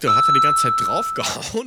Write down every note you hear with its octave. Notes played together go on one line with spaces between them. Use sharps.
E6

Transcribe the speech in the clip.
da hat er die ganze Zeit draufgehauen